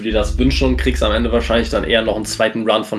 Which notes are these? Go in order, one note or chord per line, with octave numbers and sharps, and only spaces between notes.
F1 C2
A1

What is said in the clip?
dir das wünschen und kriegst am Ende wahrscheinlich dann eher noch einen zweiten Run von